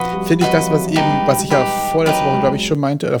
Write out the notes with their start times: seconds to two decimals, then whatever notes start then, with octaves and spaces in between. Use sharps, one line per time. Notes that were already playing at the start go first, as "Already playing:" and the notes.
Already playing: F3 F#4 B4 D#5
0.13 G3
0.41 F#3 F#4 B4 D#5
0.53 E3
0.59 F3
0.77 F#3
0.96 G3 D#4 G4 B4
1.10 G#3
1.38 G3
1.50 D#4 G4 B4
2.05 F#3 D#4 G4 B4
2.33 G#3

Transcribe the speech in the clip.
finde ich, das, was eben, was ich ja vorletzte Woche, glaube ich, schon meinte, oder